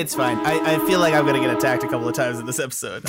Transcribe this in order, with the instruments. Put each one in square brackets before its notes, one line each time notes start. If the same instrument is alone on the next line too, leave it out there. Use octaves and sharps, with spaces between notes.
[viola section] D#4 E4 G#4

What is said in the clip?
it's fine. I, I feel like I'm gonna get attacked a couple of times in this episode.